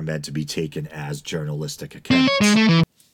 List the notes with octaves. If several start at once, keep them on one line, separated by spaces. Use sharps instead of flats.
C4
C#5
G#3
A3
E3